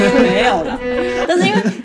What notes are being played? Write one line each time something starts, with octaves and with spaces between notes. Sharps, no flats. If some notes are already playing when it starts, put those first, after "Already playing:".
Already playing: B3
B3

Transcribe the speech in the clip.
没有了。但是因为